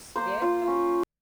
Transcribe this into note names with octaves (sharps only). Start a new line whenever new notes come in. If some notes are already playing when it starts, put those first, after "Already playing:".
A#3 C5
F4
C#4